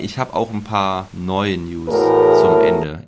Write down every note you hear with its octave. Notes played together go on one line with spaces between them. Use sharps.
E2 A2 A3 F#4 G#4 A#4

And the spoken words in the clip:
ich habe auch ein paar neue News zum Ende.